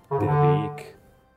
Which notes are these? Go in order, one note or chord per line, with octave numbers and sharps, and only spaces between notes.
C#3
G#2
D3